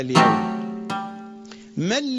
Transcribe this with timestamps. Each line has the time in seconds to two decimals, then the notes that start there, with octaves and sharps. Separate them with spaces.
0.15 F#3 G3 A3 C4 F#4 G4
0.90 G3